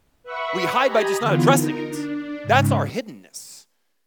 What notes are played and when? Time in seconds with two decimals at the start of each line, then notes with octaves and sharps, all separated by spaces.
0.23 B4 E5 F#5 B5 C#6
0.84 G4 D#5 G#5 A#5 B5 D#6
1.20 D3 E3 B3 F4
1.56 D#4 A#4
1.88 D4
2.43 G#2 C#3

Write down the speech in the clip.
We hide by just not addressing it. That's our hiddenness.